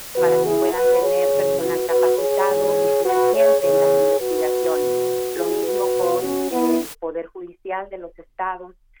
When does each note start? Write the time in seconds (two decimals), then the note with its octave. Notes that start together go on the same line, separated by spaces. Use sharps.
0.16 E2 C#3 E3 F#4 B4
0.45 E4 G#4
0.73 F#4 B4
1.02 G#4 C#5
1.32 F#2 C#3 E3
1.60 F#4 B4
1.89 F#4 B4
2.18 G#4 C#5
2.48 G#2 E3
3.05 F#4 B4
3.34 G#4 C#5
3.62 E2 C#3 E3 G#4 C#5
4.20 F#4 B4
4.79 E2 B2
5.36 E4 G#4
5.65 F#4 B4
5.94 E2 B2
6.22 C#4 F#4
6.51 B3 E4